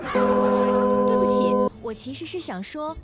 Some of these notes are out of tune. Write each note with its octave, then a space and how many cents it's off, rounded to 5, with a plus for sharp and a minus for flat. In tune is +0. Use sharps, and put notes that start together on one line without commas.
G#3 -30 B3 +0 B4 +45